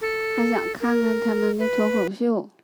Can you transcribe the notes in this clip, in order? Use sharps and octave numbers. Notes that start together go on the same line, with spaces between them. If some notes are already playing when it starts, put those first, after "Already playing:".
A4
A#4
B4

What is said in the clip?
还想看看他们的脱口秀。